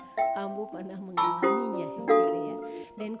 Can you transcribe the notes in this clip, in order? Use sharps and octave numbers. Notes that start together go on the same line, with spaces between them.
E5 G5
G#5 A5 B5 C#6 D6 E6
C#4 F4 G4 C5 D#6
D4 F#4 A4 F5 D#6